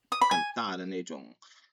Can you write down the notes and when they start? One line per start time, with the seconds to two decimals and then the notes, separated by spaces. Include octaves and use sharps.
0.12 D#6
0.21 B5
0.31 G#5